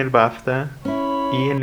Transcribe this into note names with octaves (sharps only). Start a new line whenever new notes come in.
C#4 E4 C#5 B5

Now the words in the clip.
el BAFTA y en